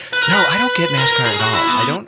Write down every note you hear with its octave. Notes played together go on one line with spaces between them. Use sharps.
B4
A#4
B4
A#4
G#4
F#4
E4
B3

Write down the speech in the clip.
No, I don't get NASCAR at all. I don't